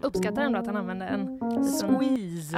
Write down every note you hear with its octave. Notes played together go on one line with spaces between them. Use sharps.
F#3
G#3
A#3
C4
A#3
C#4
D#4
C4